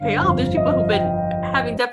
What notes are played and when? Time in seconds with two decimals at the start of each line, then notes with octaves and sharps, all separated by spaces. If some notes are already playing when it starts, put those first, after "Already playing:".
Already playing: G1 F5
0.22 F2
0.57 F3 D#5
0.92 G5